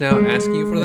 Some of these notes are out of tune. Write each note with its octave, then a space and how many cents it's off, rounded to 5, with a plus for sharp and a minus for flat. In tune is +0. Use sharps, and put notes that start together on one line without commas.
G#3 +0